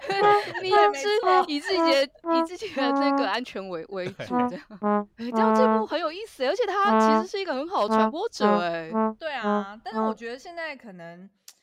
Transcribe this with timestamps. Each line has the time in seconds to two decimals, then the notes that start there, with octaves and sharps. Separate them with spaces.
0.21 G#4
0.72 G#4
1.24 F#4
1.76 E4
2.26 E4
2.78 C#4
4.31 B3
4.83 G#3
5.34 A3
6.87 A3
7.90 A3
8.41 G#3
8.92 A3
9.43 G#3
9.94 A3